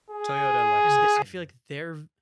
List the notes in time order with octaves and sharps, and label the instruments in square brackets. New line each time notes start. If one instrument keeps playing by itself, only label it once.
[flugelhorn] G#4